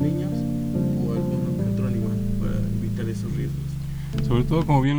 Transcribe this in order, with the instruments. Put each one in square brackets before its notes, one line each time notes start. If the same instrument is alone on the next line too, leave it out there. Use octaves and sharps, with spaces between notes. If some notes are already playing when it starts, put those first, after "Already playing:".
Already playing: [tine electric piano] F2 C#3 F3 D4
A#3
F2 C#3 F3 G3
F3
A#1 A2 E3 G3
A3
A#1 A2 E3
C#2 C#3 E3
C#2 C#3 E3 A3